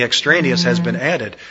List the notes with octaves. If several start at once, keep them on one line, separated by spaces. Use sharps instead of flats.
F3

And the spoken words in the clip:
extraneous has been added,